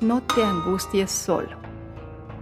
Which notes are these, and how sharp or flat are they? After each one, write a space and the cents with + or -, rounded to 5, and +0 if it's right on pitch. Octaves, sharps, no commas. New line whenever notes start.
D#4 +0 D#6 +0